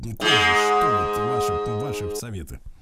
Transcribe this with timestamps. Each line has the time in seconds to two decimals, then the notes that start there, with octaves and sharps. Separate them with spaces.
0.21 G#2 G#3